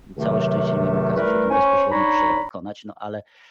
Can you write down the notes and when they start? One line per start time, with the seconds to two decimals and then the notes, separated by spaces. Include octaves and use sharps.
0.16 C#2 C3 D#3 F#3 A3
1.14 E3 G3 A3 A#4 B4
1.50 C#4 C5 C#5 G#5
1.90 D4 D#4 C#5 A#5 B5